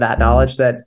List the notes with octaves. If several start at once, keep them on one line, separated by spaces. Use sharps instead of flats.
C#2